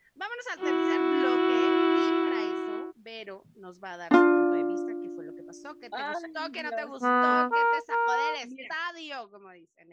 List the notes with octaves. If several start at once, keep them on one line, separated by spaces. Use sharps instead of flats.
E4 F#4
D4 F4
B3
A#4
A#4